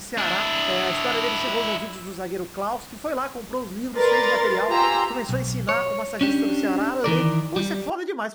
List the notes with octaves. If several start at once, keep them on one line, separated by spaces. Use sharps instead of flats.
D4 E4
A#4 B4 D5 A#5 C6 A6
F4 G4 G#5 A#5 C6 E6
B1
C#5
C#4 D4 G4
D#3 E3 A#4 D5
G3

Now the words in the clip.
Ceará. É, a história dele chegou aos ouvidos do zagueiro Klaus, que foi lá, comprou os livros, fez o material, começou a ensinar o massagista do Ceará a ler. Pô, isso é foda demais.